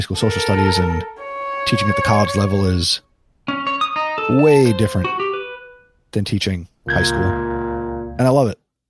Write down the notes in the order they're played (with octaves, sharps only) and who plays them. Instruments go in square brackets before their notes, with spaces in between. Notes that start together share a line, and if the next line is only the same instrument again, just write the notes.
[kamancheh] A4 A#4
C#5
[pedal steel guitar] C#4
C#5
D#6
D#4
A4
A5
C5
F#4
G4
B4
[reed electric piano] C#2 G6 G#6 [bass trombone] A#2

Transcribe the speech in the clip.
school social studies and teaching at the college level is way different than teaching high school. And I love it.